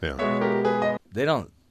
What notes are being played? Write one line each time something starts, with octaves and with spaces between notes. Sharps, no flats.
B2 G#3 B3 C#5 E5
G4 A#4
G#4 B4
D#5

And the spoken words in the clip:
yeah. They don't.